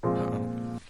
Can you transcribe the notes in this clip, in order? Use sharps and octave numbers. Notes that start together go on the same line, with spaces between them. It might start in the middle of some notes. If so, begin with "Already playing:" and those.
A#2 F3 G#3 C4 F4